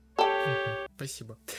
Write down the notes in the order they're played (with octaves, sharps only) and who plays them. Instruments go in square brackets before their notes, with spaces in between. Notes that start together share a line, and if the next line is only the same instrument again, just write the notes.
[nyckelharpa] G4 C#5 [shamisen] A4 G5